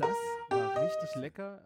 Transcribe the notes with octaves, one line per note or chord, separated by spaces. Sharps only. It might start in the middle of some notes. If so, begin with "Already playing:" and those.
A#4
G4
D#5